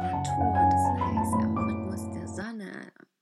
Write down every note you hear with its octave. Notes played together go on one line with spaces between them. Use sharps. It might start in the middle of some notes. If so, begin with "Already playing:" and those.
Already playing: F#2 F#5
C#3 A5
G#5
F#2 F#5
G#5
F#2
B3 A5
B5
A2
A5
A2 B5
A2 D6